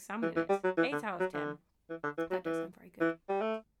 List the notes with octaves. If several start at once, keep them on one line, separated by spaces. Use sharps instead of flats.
E3
E3
G3
F#3
E3
D3
F#3
D3
E3
D3
E3
F#3
E3
E3
G3
A3